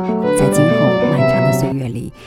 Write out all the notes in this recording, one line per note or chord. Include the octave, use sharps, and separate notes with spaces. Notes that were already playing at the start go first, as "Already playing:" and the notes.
Already playing: F#3
A3
D3 B4
G3
B2 D5
A3
F#3
B3
C3 E5
F#3
C3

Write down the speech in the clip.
在今后漫长的岁月里，